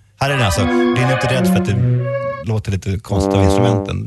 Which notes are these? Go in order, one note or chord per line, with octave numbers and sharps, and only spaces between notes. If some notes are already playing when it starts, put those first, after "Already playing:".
D5 G5 B5 D#6
B3 F4 C#6 G#6
C5 D5 D#5 F#5 G#5
F#3 F4
B2
C#5
G2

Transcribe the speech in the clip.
Här är den alltså. Bli nu inte rädd för att det låter lite konstigt av instrumenten.